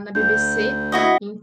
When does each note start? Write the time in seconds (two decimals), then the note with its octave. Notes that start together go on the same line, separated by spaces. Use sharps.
0.15 D2 G6
0.92 E4 F#4 D#5